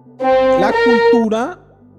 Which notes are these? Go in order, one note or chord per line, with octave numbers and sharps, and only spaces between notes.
C4
A#4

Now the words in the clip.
la cultura